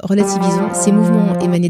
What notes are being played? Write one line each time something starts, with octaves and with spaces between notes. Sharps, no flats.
G3
G3
F3
G3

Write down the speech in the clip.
relativisons, ces mouvements émanaient